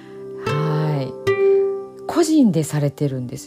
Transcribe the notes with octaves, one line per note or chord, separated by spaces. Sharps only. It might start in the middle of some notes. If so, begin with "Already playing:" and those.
A4 C5
G4